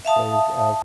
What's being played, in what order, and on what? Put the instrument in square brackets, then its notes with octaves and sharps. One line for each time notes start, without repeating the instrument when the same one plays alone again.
[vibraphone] E5 F5 A5 D#6